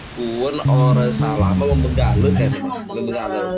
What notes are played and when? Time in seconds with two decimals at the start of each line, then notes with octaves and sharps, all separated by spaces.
0.65 C#3
0.93 A3
1.19 D3
1.39 F#2
1.71 D2
1.96 B1
2.16 F#2
2.38 C3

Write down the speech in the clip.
Kuwen ora salah mah membenggale kan Ah, membenggale.